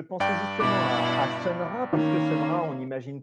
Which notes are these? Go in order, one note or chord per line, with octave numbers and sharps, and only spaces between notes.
G2 D5 G5
B2 D4 E4 D6
D#3 A#3 C#4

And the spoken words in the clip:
pensais justement à, à, Sonra, parce que Sonra, on imagine